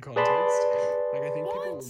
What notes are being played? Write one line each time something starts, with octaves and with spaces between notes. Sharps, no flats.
G#4 B4 D5 A5 B5 C6